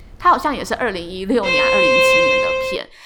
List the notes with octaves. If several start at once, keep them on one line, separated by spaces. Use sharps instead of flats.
C5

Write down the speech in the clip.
它好像也是二零一六年、二零一七年的片。